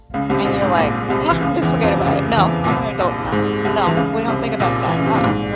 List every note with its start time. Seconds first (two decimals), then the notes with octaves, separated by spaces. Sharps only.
0.14 C#2 C#3
0.30 C2 C3
0.45 A#1 A#2
0.62 G#2
0.77 A#1 A#2
1.09 C2 C3
1.31 E3
1.41 C#2 C#3
1.62 E2 E3
1.83 F2 F3
1.97 C3
2.05 C#2 C#3
2.37 E2 E3
2.64 A#2
2.69 C2 C3
3.00 A#1 A#2
3.32 G#2
3.64 C2 C3
3.87 E3
3.96 C#2 C#3
4.28 C2 C3
4.60 A#1 A#2
4.88 E3
4.97 C#3
5.05 C3
5.15 A#2
5.23 G#2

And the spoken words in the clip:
And you're like, just forget about it. No, I'm an adult now. No, we don't think about that. Uh uh-uh, uh, we